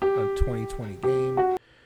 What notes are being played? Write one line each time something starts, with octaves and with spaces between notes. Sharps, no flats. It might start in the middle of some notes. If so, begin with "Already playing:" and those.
G4
G4
F#4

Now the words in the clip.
a 2020 game.